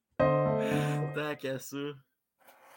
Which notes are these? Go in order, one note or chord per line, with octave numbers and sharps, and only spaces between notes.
D3 C5 D#5
A3
D3